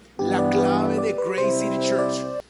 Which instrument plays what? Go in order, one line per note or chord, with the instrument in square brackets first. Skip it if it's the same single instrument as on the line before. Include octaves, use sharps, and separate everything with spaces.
[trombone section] G2 E3 B3 [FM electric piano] G4
[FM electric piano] D5
B4
D5
B4
[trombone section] C3 G3 C4 E4 [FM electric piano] C5
[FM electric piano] D5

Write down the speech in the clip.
La clave de Grace City Church